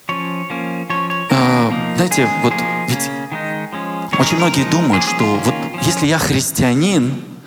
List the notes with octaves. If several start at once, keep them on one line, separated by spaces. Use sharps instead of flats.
F3 C#4 C#5
F3 A#3 C#4
F3 C#4 C#5
C#5
D#3 A#3 C#4 A#4
F3 A#3 D#4
D#3 G#3 C#4 G#4
F3 A#3 D#4 G#4
C#3 A#3 C#4
D#3 G#3 D#4
F3 G#3 C#4
D#3 G#3 C#4 C#5
A#4
G#4
A#4
F3 G#3 D#4
F3 A#3 C#4 G#4
G#4
F4
D#3 A#3 C#4
F3 C#4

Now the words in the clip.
А, знаете, вот ведь очень многие думают, что вот если я христианин,